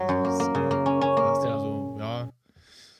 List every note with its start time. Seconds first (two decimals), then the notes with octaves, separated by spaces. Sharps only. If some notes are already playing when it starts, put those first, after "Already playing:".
Already playing: F#3
0.09 F#2
0.25 A#3
0.40 A#3
0.55 C#3
0.71 A#3
0.86 C#4
1.01 C#4
1.17 A#3